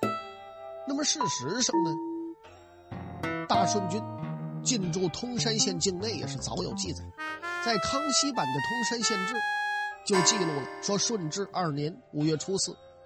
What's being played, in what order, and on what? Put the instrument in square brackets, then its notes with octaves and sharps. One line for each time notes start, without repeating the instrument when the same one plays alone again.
[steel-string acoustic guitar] E5
[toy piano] B5
E4
[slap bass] E1 F#2 F#3
[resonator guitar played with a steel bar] E3
[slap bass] A2 [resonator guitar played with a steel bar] D#4 [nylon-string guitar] F5
[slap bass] D#3 E3 A#3
[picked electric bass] D3
C4
F1
G#2
C#3
C2
A#1
G3
F2
[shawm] D#4
F4
E5
A5
A#5
A4
G#5
[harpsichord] D4 D#4 F4 G4 B5 C#6